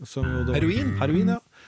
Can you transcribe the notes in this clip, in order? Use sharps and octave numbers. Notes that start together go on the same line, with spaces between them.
D#2
G#2
G2
F#3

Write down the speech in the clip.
Som jo det var- Heroin? Heroin, ja.